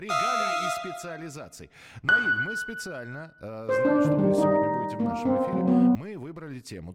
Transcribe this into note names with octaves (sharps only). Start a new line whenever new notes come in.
E5 F5 D#6
F#6
C5
D4
D#3
G3
D#4
A#3
C4
F#3
B3